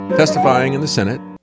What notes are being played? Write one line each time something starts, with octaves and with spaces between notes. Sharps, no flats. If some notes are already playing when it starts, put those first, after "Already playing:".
Already playing: G2
F#3 A#3 C5
G2 D#5
F#5
F#3 A#3 G5
F#5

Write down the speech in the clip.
testifying in the Senate